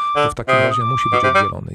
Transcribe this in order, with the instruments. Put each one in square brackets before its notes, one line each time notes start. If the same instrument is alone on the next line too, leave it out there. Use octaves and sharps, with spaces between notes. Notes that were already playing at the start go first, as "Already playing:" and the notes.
Already playing: [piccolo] D6
[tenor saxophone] D3
[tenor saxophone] C3 [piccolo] D#6
[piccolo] D#6
D6
[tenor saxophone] B2
C3
G3